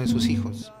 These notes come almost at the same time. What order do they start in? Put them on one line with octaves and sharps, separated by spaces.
A#3 B3 G2